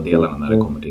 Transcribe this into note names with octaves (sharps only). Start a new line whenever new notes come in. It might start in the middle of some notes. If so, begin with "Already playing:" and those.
E2
A2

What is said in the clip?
delarna när det kommer till